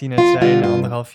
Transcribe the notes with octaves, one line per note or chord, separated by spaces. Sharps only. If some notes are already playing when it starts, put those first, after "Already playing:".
F2 F4
D3 G3 F4
G2 F4